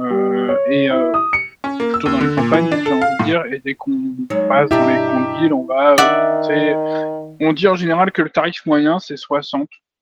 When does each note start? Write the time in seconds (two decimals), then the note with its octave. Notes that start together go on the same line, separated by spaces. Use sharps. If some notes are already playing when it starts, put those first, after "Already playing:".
0.10 G3
0.49 C#5
0.91 E4
1.14 D#6
1.33 C#7
1.64 C#4
1.80 A#3
1.94 E6
2.06 D#2
2.21 D3
2.37 A#2
2.54 E3
2.72 D4
2.86 A4
3.02 F5
3.19 A2
4.30 F#3 G#3 D#4 C#5
4.71 G2 B2 D4 E4 G4 D#5 E5 A#5
5.98 D#3 D5 E5 F#5